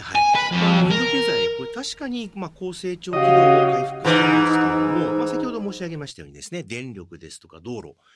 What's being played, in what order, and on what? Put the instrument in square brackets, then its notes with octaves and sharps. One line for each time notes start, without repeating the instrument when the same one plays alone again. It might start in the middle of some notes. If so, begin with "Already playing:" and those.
[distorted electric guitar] G#5
B4
F2
A#4
[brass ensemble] C#3 F#4 C#5 [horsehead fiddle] G4 F5 [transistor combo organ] D#5
[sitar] G#2 E3 [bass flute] D#4